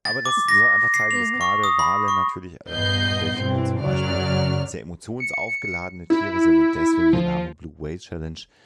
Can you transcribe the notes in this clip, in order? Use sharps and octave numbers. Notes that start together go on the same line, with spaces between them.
A6
D6
A#6
C7
F7
C#6
D#6
B5
C#6
A#1 G2 B3 D#5 G6 C7
G2 B2 E3 C4
F#2 C#3 F#3 D5 F6
C#7
E4
F3